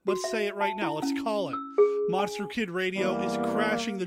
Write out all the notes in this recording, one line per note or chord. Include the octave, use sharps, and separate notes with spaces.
F#4
E5
A5
E4
C#4
E6
G#4
G#5
E2 G3 A#3